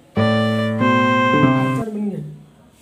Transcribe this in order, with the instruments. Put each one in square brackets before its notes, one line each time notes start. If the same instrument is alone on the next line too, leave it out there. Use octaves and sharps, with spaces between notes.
[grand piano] A2 [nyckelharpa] D5
[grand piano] B2 [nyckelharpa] C5
[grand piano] D3
C3